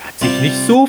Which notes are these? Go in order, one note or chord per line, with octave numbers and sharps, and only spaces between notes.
C3 G3 F4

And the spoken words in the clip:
Hat sich nicht so